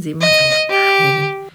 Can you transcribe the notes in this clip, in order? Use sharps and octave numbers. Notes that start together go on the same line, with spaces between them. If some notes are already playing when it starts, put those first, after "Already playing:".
D#5
G4